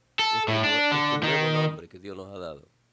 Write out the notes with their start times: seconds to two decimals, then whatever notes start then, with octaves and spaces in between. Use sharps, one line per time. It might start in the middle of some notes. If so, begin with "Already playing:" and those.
0.19 A4
0.48 A2
0.64 D4
0.92 D3
1.23 D#3